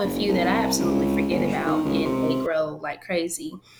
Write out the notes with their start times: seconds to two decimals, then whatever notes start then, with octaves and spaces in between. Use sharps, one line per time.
0.03 F#1
0.28 C2
0.79 C#2
1.30 G1
1.67 D#3
1.85 C#2
2.05 C3